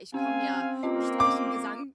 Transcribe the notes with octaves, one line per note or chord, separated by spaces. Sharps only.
C4 C#4 F5 G#5
A#3 C#4 F4 D#5
D6